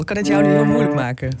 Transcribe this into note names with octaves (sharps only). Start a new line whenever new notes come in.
D3